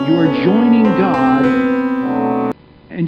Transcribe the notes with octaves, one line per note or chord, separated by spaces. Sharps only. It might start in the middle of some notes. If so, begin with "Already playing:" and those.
Already playing: B2 F#3 A3 C#4 D4
B3
C4
C4
B3
B2 F#3 A3 D4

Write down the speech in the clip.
You are joining God and